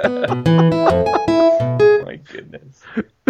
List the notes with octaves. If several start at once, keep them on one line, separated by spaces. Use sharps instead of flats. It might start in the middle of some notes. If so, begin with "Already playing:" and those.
B3
B2
E3
E4
F2
G#5
E4
B2
G#4